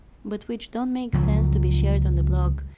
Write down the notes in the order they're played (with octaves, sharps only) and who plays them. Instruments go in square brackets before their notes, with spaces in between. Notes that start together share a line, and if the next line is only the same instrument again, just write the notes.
[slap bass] C#2 F3 F#3